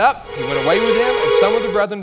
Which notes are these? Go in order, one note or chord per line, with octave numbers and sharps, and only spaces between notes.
G#4 A#4 B4 C#6